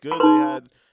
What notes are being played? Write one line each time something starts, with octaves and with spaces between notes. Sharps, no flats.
B5
D#4 B4 C6